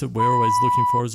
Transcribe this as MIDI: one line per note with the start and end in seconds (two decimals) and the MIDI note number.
0.19 0.99 83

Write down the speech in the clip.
that we're always looking for is